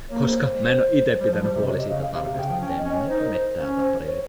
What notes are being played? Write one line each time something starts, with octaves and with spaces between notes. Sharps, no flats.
A#3 C#5
C5
G3 C5
F3
C5
G3
C3 C5
D#5
C3 C#5
D#5
C#3 F5
F5
C3 F5
C3
C#3 G5
F3
C#4 G5
D#5
C#4
C#5
D#4 C5
A#4
C5
C#4
C5
C#5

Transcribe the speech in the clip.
Koska ne. mä en ole itse pitänyt huoli siitä tarpeesta, että Teemu, menepä mettää ja ota pari